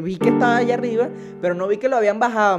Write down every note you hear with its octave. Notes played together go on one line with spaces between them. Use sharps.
D3 G3 A#3 A4